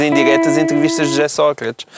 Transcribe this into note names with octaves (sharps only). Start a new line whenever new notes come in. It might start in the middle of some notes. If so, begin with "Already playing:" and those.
E4